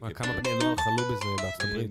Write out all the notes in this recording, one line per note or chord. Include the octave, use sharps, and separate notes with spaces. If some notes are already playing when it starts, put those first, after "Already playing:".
D4
C5
D#4
A5
B4
C6
E5
G#5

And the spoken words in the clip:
כמה בני נוער חלו בזה בארצות הברית?